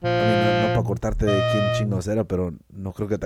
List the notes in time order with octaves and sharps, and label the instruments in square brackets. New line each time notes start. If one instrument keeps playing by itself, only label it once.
[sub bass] A#2 [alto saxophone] F3
[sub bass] D#1
[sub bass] A#2 [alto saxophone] D#5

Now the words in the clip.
A mí no, no para cortarte de quién chingos era, pero no creo que te